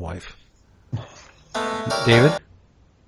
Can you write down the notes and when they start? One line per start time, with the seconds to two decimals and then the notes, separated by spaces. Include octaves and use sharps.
1.55 G#3 A3 B3
1.90 E4 G4 A#4 C#5 D5
2.11 G3 G#3 D4 F4 B4 C#5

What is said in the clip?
wife. David,